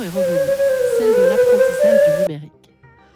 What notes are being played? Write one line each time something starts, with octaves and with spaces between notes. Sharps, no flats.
C#5
C5
C#5
C#5
C#5
C5
B4
A#4
A4
B4
C5
B4
B4
C5
D5
C#5
D5